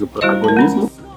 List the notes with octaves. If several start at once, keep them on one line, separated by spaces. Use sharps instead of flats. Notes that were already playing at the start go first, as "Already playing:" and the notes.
G3 E4 F#4 C5 D#5
A#4 A5
G#3 C#4 B5